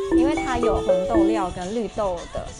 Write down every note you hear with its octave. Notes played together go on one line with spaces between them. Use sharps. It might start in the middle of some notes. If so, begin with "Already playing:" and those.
Already playing: G4
E4
G5
A4
C#5
E4